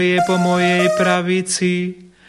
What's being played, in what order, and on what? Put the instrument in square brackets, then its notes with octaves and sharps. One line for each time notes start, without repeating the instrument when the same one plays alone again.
[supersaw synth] F5
D#5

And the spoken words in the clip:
je po mojej pravici,